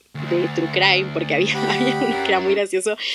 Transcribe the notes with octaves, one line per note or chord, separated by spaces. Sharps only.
D2
G4 F#5 B5
C#4 A#4